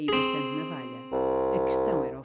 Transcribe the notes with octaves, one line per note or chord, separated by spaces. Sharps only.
C4 G#4
C2